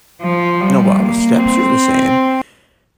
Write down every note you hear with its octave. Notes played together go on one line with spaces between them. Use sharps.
F3
G3
A#3
C4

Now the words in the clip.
Now, while the steps are the same,